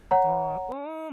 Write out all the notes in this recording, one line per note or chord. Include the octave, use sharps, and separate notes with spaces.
C#5 F#5 A#5